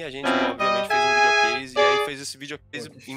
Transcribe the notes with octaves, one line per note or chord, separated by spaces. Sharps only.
B2 F3 C4 C#4 E4
G3 D#5
G#4 E5 G#5
G#4 D5